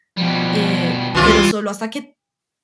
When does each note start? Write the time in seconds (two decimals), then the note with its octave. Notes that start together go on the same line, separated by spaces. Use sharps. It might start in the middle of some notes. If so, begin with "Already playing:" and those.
0.17 B2 F3 G3
1.15 C#2 E3 G3 F4 G4 D5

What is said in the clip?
eh, pero solo hasta que,